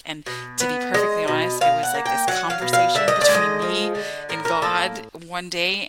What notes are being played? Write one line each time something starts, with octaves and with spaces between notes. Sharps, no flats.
B2
B3
G#3 D#5
B2
B2 F5
F#5
A#3
G5
F#3 F#5
F5
B2
F5
D3 E5
D#5
D5
G#3
D#5
F3
D3
A2 A#4
A#4
A#3 A4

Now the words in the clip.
And to be perfectly honest, it was like this conversation between me and God one day.